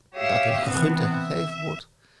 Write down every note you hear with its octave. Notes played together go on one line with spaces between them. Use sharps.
G4 C#5 E5 F5 D#6 E6
C3 E3 B3 C4
E5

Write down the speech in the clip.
dat er gegund en gegeven wordt.